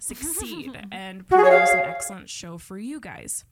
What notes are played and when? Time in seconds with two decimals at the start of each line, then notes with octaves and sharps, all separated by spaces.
1.31 F#4
1.38 G#4
1.44 C#5
1.51 F5